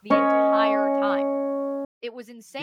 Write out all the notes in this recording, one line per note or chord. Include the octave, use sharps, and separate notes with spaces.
C#4 C#5 D#5